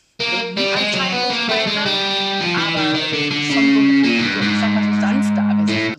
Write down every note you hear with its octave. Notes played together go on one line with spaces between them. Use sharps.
A#3
G3
G#3
F#3
B3
A#3
A3
G#3
G3
F3
E3
D#3
D#3
D3
D3
C#3
A#2
G#2
G2
G#2
A2